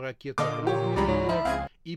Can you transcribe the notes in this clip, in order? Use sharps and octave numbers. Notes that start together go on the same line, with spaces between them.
A#2 D3 A4 D#5 F5 D6
G4 C#5
C#2 G3 G#3 D5 A#5 B5
G#2 F#3
F3 E4
C#2 C4 G#4 F5 G#6